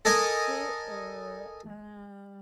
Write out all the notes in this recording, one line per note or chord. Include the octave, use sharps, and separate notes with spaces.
A4 A#4 D#5 G#5 A#5